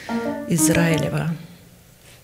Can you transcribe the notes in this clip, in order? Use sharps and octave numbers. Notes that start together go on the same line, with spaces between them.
A#3
D4
D#4
D4
D4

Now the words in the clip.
Израилева.